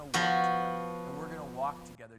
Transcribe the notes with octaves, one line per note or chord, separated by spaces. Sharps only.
F3 B3 F#4